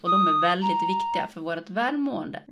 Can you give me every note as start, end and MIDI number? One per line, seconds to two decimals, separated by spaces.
0.06 0.51 87
0.62 1.24 82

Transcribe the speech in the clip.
Och de är väldigt viktiga för vårt välmående.